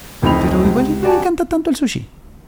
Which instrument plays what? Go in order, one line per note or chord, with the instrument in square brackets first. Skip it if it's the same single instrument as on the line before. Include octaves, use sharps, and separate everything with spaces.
[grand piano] D1 F2 D#4 G5 B5 F7
C#2 C3
F#4 G4 D5 G#5 A5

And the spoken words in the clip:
Pero igual y no me encanta tanto el sushi.